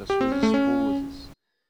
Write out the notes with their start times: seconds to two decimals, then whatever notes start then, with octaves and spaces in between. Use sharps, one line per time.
0.10 G4
0.21 C4
0.32 C#4
0.43 A3
0.54 C#4